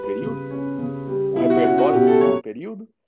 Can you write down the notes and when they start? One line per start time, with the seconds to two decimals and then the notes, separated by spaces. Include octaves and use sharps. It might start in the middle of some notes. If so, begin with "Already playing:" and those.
Already playing: G3 B4
0.22 C#3
0.50 C#4
0.78 C#3
1.07 G3
1.36 B2 E4
1.50 F#4
1.64 C#4 F#4
1.79 F#4
1.93 B2 G4
2.07 A4
2.21 F#3 C#5